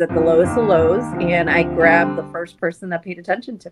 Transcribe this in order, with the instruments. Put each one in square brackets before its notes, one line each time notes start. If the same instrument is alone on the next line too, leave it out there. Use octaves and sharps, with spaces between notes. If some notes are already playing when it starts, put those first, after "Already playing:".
[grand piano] C2 C3 F3
D#2 D#3 A#3
D#2 D#3 A#3
D2 C3 F3
D2 C3 F3
D3 G3 C4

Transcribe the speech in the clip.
at the lowest of lows and i grabbed the first person that paid attention to